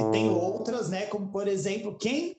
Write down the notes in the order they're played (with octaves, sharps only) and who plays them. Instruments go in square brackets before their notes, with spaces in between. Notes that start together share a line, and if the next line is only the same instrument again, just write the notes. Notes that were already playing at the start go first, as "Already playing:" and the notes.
Already playing: [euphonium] A2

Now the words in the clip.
Tem outras, né? Como, por exemplo, quem?